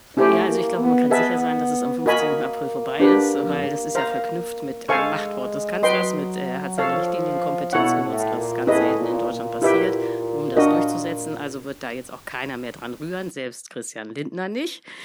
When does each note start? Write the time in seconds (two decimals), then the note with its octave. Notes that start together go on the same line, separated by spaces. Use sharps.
0.17 A3 C#4 E4 G4 C5
0.47 A#3
0.80 B3
1.11 B3 G#4 B4 E5 A5
2.05 A#3 F#4 A#4 D#5 G#5 B5
3.00 D4 G4 B4
3.95 C5 F5 A#5
4.88 G#3 A4 C5 F5 G#5 C#6
5.83 F#3 B4 D#5 G5 C6
6.78 F3 A4 C#5 F5
7.72 B2 E4 A4 C#5 F#5
8.04 A2
8.36 A#2
8.67 A2 C#4 E4 G#4 B4 D#5
8.99 A#2
9.30 A#2
9.62 E4 G4 B4 E5 G5
10.56 D4 F#4 A#4 D#5